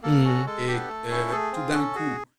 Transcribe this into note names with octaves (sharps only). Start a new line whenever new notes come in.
A#3 A4
C#4 F#4
G#3 A4
B3 D4 G4
A3
C#4 E4
A3 G#4
C4 F4
C#4 A4
F#4 G#4